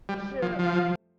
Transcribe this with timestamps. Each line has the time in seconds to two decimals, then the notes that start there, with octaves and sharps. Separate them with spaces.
0.09 G3
0.42 F3
0.59 F3